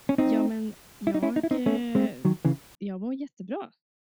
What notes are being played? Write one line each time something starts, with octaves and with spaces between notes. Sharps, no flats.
C#4
C4 D#4
E4
D#4
C#4 E4
D#4
E4
C4 D#4
A3 C#4
G#3 C4
D#3 F#3
C#3 E3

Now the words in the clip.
Ja, men jag, eh, jag mår jättebra.